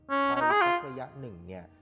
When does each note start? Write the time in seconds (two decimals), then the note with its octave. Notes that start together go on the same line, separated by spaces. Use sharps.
0.10 C#4
0.36 C#4
0.41 D#4
0.51 G#4
0.62 F4